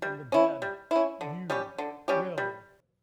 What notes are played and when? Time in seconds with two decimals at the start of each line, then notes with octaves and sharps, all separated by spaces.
0.02 G3
0.32 C#4 E4
0.62 G3
0.91 C#4 E4
1.21 D3
1.50 G3 C#4 G4
1.78 D3
2.08 G3 C#4 G4
2.38 G3